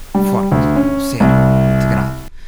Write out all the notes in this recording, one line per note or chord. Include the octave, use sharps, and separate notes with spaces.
G3
D2
C#4
C2